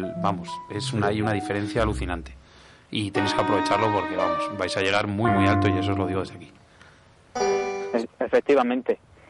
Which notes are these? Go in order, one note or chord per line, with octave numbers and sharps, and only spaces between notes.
E5
F3
B5
C3
G#4
F#5
D#4
C2
D4 D#4 F#4
D5
G2 F4
G3 B3